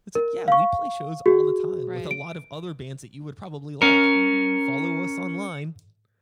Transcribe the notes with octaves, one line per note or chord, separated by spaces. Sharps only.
A#4
F5 C#6
F#4 G#4
D7
C#4 A#4 C#7